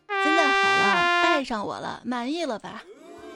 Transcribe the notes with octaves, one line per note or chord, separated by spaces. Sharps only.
G4
F4